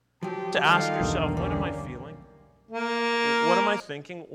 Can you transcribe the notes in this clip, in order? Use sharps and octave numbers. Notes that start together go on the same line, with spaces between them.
F3 F#3 G4 G5 A5
D#3 G3 F4 A4 D#5 F5 G5
B1 E2 G2 A#3
D3 C#4 G4 D5
A#3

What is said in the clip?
to ask yourself, what am I feeling? What am I thinking?